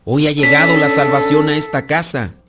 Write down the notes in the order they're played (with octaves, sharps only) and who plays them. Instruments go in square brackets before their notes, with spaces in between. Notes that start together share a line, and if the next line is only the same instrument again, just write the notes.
[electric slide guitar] C#4 D4 [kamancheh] A4 [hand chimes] B6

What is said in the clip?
Hoy ha llegado la salvación a esta casa.